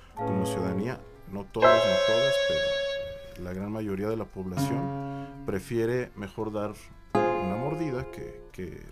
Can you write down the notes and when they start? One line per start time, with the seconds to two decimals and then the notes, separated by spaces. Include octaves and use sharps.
0.17 A2 C#4 G#4 B4 F5 A5
1.62 C5 C#5 E5
4.57 C#3
7.15 F4 G#4 C5